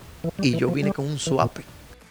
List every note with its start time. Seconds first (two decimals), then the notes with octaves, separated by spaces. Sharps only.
0.24 E3
0.39 G3
0.53 E3
0.68 F3
0.83 G3
1.27 E3
1.42 A#2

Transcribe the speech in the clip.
y yo vine con un suape.